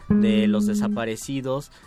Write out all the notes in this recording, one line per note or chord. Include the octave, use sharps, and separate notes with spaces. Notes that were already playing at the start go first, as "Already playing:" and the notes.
G#3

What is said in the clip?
de los desaparecidos.